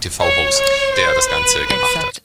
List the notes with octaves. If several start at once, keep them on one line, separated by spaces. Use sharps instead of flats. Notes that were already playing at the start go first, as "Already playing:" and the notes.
C#5
C#5
C5
B4
B4